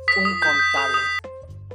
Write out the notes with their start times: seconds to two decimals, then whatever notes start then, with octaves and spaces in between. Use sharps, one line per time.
0.08 D#6 B6
0.25 D#6
0.42 G6
0.59 G6
0.77 D#6
0.94 D#6